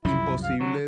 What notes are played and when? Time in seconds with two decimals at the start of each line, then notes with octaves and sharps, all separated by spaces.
0.05 C2 F#2 F3 E4
0.43 F5
0.60 D3 F#3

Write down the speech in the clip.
imposible